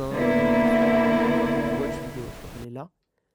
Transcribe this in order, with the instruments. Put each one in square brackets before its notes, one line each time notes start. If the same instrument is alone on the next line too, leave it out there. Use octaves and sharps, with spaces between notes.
[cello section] D3 A#3 B3 E4